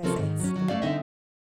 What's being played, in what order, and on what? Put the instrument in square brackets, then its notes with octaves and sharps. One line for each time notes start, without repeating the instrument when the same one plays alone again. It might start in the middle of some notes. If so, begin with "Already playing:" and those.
[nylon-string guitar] C3 F3 A#3 C4 C#4 A4
G#2 D#3
F#3 C#4
D#3 F#3
A3 C#4 D5 F5
D3 C4 D#4 D#5 E5